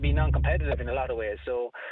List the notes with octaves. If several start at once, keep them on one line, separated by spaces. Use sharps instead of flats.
F#1 C#2 C3 D#3